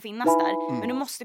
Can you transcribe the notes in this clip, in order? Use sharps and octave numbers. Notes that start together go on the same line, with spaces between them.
D#4 E4 B4 E5 G#5 B5